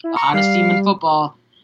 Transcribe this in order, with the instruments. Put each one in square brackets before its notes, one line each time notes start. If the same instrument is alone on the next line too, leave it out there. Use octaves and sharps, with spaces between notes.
[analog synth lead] E4
[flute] A#5 [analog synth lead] C#6
[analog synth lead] G3 [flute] F5